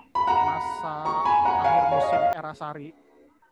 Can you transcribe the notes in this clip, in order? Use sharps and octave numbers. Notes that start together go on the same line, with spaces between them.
B5
F#5 A#5
A#5 C#6
G#5 B5
F#5 A#5
F5 G#5
C#5
D#5
F5